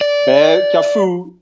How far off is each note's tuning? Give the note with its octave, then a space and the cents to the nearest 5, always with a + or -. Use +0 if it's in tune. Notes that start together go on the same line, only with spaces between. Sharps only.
D5 -15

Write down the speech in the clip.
Eh, Cafu,